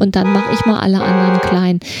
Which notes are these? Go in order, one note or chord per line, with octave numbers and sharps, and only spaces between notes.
A#4 B4 G#5 D#6
G4 G#4 A#4 C5 C#5 F#5